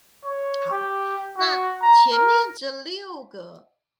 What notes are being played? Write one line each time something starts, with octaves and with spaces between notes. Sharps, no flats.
C#5
G4
F#4
A#5
A#4